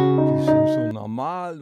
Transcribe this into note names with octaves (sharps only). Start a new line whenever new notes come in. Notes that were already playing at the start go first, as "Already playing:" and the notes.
Already playing: C#3 F#4
D#4
D#4